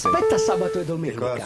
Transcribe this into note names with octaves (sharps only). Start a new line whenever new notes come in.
D6
A4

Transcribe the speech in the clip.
aspetta sabato e Che cosa domenica.